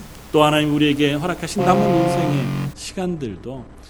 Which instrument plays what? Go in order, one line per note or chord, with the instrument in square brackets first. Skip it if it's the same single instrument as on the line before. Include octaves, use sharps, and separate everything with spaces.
[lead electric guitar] C#3 F#3 [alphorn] F3